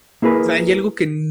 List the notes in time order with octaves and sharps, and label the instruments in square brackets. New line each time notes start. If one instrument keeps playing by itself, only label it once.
[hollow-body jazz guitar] A#3 E4 G#4 A#4 B4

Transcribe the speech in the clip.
o sea, hay algo que